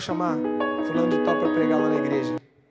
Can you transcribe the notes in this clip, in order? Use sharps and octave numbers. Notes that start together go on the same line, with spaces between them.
D#4
B3
G#4
C#5
D#4
B3
G#4
C#5
D#4
B3
G#4
C#5
D#4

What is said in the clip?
chamar fulano de tal para pregar lá na igreja.